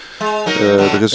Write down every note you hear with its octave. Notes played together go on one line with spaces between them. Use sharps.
G#3
F#3 D#4 A#4
B2 D3 F#3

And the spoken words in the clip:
Uh, er is ja.